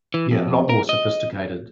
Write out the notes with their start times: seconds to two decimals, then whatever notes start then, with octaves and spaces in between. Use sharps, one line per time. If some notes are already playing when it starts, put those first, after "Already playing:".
0.14 E3
0.31 F2
0.69 A#4
0.89 D#5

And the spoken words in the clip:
Yeah, a lot more sophisticated.